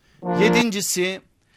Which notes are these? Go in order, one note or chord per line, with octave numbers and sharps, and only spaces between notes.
F3 A#3 D4